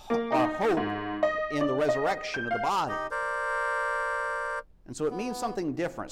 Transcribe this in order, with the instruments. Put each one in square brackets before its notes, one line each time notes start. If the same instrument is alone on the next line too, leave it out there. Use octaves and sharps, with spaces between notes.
[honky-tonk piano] A#3
D#4
G#2
D#5
D5
D#5
G6
F5
[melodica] D#4 G4 D#5
A#4 C5 D5
B3